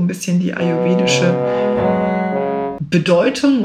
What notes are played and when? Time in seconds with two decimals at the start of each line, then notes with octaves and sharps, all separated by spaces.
0.59 B2
1.05 C#3
1.43 G#3
1.75 F#3 G#3
2.32 C#3